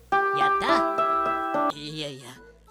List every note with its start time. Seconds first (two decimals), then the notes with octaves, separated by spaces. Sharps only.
0.12 G4
0.41 G4
0.69 E4
0.98 E5
1.26 E5
1.54 D4